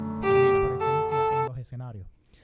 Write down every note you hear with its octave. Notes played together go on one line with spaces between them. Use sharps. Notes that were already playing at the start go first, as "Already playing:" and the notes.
Already playing: F#2 D3 A3
G4
A4
A4